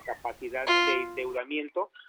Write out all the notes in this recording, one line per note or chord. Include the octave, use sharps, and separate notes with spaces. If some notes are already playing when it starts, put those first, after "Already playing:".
F4